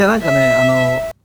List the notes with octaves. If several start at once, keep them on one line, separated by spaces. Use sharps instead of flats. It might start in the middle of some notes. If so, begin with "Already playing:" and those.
E5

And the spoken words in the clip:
やなんかねあの